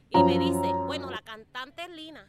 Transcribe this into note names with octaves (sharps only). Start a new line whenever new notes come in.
F#2 F3 A#5